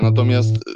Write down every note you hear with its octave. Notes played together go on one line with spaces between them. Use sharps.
A2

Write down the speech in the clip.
natomiast